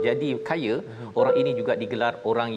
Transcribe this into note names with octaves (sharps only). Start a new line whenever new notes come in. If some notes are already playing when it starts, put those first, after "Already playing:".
Already playing: A4
C5
B4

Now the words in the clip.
jadi kaya hmm. orang ini juga digelar orang